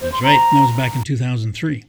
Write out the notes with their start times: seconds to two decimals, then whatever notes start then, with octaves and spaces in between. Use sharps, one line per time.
0.01 C5
0.12 C6
0.23 A#5